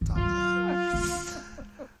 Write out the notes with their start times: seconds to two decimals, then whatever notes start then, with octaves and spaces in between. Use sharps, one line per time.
0.01 D#3
0.09 F3
0.16 F#3 F4
0.93 G#3